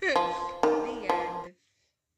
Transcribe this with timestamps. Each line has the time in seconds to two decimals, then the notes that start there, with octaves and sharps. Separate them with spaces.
0.16 F3
0.63 D#3
1.09 F3